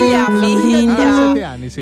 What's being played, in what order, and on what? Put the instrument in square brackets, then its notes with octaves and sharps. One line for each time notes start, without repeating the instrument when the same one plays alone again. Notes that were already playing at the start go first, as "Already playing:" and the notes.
Already playing: [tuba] B3 [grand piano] B4
[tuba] G#3
A#3
[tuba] C#4 [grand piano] B4
[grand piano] C#5